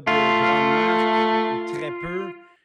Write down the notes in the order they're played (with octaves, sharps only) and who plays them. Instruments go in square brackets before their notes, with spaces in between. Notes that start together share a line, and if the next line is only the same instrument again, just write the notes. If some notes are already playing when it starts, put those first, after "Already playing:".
[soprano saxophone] A3 [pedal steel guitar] F4